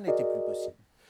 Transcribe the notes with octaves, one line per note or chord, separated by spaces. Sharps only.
F#4 G#4 A#4 D5 D#5